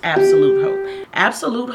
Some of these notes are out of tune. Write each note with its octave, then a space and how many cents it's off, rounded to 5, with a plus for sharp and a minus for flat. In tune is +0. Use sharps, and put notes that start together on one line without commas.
G4 -5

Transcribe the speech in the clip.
absolute hope? Absolute